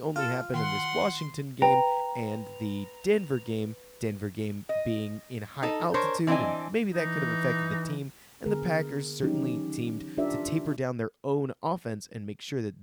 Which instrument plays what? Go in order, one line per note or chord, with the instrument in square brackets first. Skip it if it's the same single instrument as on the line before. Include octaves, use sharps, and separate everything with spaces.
[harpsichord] F4 [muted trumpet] A4
[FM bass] D#3 [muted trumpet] F#5 [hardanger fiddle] C6
[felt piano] B4 [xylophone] G5 [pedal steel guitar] A#5
[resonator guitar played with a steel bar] D#5
D#4 A4
D4 A#4 C5 C#5
E3 C4 D4 D#5 G#5
[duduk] E3 [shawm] D#4
[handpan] D3 B3 G#4 A#4
D#3 E3 F#3 C#4 D#4 G4
D4 F4 G4 A#4 D5 E5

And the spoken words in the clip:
only happened in this Washington game and the Denver game. Denver game being in high altitude, and maybe that could have affected the team. And the Packers certainly teamed to taper down their own offense and make sure that